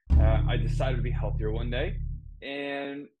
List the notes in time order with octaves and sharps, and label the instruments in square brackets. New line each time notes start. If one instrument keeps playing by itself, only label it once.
[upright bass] D#1 D2